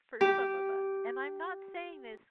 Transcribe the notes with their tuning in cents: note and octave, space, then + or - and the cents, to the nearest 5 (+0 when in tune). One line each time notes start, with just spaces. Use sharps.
G4 -10